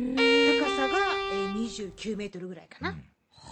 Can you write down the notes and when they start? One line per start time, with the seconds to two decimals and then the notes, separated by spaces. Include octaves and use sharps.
0.17 A#4
0.65 G4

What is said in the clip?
高さが、えー、29メートルぐらいかな、